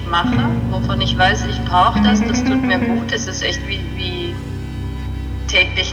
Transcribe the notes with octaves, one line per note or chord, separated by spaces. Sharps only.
B3
C2 A#2 A#3
G#3
A3
A#3
B3
C4
B3
A#3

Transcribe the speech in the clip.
mache, wovon ich weiß, ich brauche das, das tut mir gut. Es ist echt wie, wie täglich